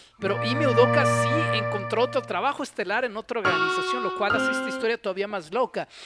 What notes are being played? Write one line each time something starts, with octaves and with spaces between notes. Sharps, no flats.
A#2 D5
F#4 C#6 F6
C4 F6